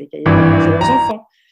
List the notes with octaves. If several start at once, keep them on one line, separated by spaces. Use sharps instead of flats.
G#1 G2 E3
A#5